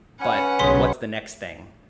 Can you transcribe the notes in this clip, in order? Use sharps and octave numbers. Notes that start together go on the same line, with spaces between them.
C#4 B4 F#5
B1 C#3 C#5 C6 B6